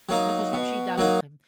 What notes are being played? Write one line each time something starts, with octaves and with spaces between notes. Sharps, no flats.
F#3 A#3 D#4
B2
F#3 A#3 D#4